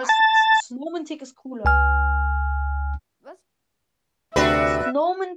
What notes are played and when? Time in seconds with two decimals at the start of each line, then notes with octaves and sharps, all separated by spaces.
0.09 A5
1.65 C#2 G#5 F6
4.36 D2 C3 D4 F#4 B4 E5